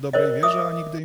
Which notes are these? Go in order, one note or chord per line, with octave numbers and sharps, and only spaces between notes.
A#4 C5 C#5 D#5
E5 D6 D#6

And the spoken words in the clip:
dobrej wierze, a nigdy